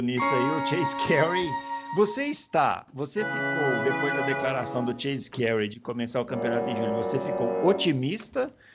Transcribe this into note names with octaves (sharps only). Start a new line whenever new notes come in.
C#4 A#5 C#6 C7
C#3 E3 B4
F#2 A#2 F#3 G3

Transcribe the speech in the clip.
nisso aí, o Chase Carey. Você está, você ficou, depois da declaração do Chase Carey de começar o campeonato em julho, você ficou otimista